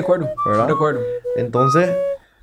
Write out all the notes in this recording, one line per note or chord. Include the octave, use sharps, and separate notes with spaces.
C#5
D#5
D6
C#6
B4
B4
D#6
C#5